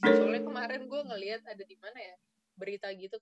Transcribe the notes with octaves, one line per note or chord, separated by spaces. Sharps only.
A3 D4 D#4 A4 A#4 C#5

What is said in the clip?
sih. Soalnya kemarin gue ngelihat ada di mana ya berita gitu